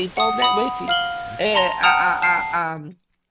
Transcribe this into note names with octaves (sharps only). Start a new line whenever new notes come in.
F#5 D#6
F#5 B5 D#6
F5 F6 F#7 G7
A5 A#5 C6 A#6
F#5 G5 A5 A#5 D#6 F6
A5 C7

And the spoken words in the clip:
Então, né, enfim. É, a, a, a, a